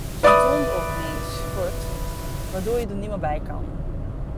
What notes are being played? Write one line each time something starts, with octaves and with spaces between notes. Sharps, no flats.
B4 D5 E5 B5 D#6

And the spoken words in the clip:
stront overheen geschud, waardoor je er niet meer bij kan.